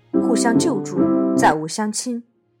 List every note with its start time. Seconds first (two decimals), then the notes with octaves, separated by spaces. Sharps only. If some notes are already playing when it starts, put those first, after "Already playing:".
0.13 G3 C4 E4
0.55 D3
0.96 G3 C4 E4
1.36 C3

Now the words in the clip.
互相救助，再无相侵。